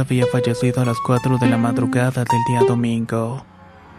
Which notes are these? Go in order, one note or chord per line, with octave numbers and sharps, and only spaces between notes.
B4
C#6
A5
C4
A#5
G4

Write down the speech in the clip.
había fallecido a las 4 de la madrugada del día domingo.